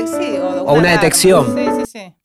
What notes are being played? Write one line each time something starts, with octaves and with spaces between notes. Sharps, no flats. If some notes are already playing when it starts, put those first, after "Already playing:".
Already playing: E4
D4
C#4
A3
B3
C#4
D4
A4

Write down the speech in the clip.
o O una detección. Sí, sí, sí.